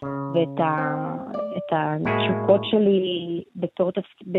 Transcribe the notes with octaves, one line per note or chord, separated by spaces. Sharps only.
C#3
C4
D5
A2 G#3 A#3 E4 F#4 G#4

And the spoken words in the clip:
ואת ה, את התשוקות שלי בתור תפק,